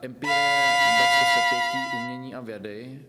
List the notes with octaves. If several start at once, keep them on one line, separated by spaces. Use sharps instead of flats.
F5 B5